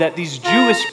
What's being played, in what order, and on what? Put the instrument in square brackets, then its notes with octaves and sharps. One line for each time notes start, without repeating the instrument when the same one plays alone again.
[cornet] F4 [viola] A4 A#5